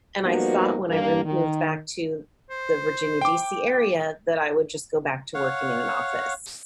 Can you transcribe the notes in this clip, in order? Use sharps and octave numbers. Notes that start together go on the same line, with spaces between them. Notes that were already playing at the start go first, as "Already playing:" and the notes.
F3 G3 A#3 B3 D#4 F#4
G2 G3 A#3
D#3
C5
G5 D6
C#5 F5 F#5